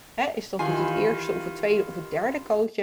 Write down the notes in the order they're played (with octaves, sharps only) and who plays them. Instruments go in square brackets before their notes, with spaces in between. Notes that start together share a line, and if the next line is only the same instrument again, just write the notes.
[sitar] D#3 [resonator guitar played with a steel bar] E3 G#5 [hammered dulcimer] F4 [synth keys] G4 B5 C7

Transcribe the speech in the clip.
Hè, is dat tot het eerste of het tweede of het derde kootje?